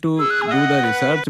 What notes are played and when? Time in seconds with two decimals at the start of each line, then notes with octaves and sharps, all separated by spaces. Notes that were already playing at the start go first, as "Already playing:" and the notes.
0.19 G#4 E6
0.30 F#6
0.41 G#5
0.47 E5
0.52 D#5 F#5
0.84 B4